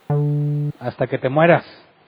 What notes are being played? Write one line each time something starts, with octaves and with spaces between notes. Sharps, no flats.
D3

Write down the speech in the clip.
hasta que te mueras.